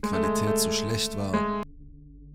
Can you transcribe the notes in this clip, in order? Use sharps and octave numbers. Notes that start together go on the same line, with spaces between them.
G#3
A3
G#3
A3
G#3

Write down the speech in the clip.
Qualität so schlecht war.